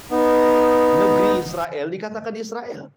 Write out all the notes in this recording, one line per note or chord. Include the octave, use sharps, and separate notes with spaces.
B3 D#4